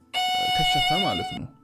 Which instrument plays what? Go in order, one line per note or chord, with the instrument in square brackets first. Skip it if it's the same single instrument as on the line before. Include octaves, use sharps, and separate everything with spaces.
[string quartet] F#5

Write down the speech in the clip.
ከሸፈ ማለት ነው።